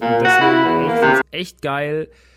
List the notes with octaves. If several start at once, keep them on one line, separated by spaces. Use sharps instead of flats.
A#2
F#4
E4
E2
A#3
C3